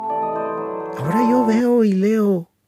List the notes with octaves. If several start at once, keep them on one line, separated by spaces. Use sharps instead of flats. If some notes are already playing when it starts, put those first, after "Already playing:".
Already playing: C3 A3
E3 D5
D#5
E3 C5 D5
F#3
F#3
C5
A#2 A4 B4
A#2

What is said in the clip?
Ahora yo veo y leo